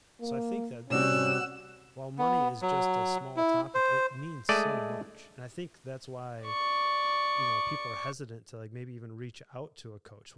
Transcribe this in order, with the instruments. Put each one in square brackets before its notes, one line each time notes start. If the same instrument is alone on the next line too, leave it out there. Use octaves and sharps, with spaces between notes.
[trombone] A#3
[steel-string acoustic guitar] C3 G3 F#4 [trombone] C#4 [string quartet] E6 F#6
[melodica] B3
F#3
E4
C5
[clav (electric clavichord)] G#3 A3 D5 D#5
[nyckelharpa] D5 C#6